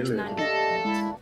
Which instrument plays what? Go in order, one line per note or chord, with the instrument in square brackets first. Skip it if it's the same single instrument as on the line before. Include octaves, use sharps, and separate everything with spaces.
[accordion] A3 A#3 D4 [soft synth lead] G4
[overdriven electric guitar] A4 [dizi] D#5
[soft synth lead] G#3 [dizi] E4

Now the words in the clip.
continuar ali. enquanto.